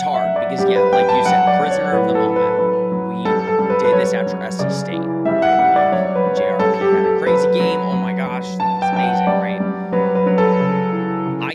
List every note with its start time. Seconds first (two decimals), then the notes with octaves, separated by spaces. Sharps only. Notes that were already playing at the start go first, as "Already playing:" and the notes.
Already playing: F#3 F#5
0.14 E5
0.25 F#3
0.36 D5
0.58 G3 G4
0.76 B4
0.93 G3 G5
1.09 A5
1.25 F#3 F#5
1.47 D5
1.59 F#3
1.71 C#5
1.92 A2 B4
2.15 A4
2.26 E3
2.36 B4
2.58 F#3 B4
2.92 F#3
3.25 G3 A4
3.48 A4
3.59 G3
3.70 B4
3.85 B4
3.92 F#3 C#5
4.26 F#3
4.59 C#3 D5
4.92 E3
5.25 G3 E5
5.42 F#5
5.59 G3 F#5
5.76 D5
5.92 F#3 C#5
6.15 B4
6.26 F#3
6.37 C#5
6.59 G3 A4
6.81 G4
6.92 G3
7.04 A4
7.26 F#3 B4
7.60 F#3
7.92 F#3
8.26 F#3
8.60 F#3 A5
8.82 G5
8.93 F#3 G5
9.03 F#5
9.27 G3 D5
9.60 G3
9.92 F#3 B4
10.15 B4
10.26 F#3
10.38 A4
10.60 C#3
10.93 E3
11.26 C#3